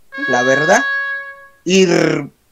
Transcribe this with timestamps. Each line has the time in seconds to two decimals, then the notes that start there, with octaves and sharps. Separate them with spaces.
0.14 C#5